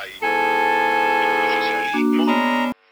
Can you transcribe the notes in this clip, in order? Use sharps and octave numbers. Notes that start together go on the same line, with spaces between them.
E2 G#2 A4 G#5 A5
A#3 D4 F#4
G#3 B3 C#4 D4 A#5